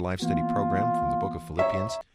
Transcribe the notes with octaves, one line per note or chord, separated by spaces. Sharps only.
E3 A#3 B3 F4
C#5 E5 A#5 C#6